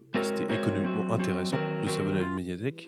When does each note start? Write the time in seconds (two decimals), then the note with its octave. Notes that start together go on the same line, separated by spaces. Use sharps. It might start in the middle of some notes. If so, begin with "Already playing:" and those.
0.14 G#3 C4 F#4 A#4 C#5
0.49 G#3 C4 F#4 A#4 C#5
0.83 F#3 C4 F#4
1.18 F#3 C4 F#4
1.52 D#3 F#3 C4 F#4 A#4
1.86 D#3 F#3 C4 F#4 A#4
2.21 F4